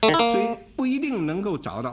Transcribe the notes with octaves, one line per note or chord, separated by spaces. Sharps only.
A3
D#3
E4
A#3